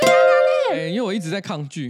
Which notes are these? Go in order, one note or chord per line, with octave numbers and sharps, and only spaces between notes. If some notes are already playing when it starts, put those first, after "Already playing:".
C5 F5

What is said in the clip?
拉链？哎，因为我一直在抗拒。